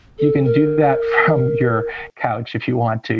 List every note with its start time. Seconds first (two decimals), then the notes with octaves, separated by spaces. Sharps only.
0.19 A4
0.45 A#4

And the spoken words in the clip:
you can do that from your couch if you want to.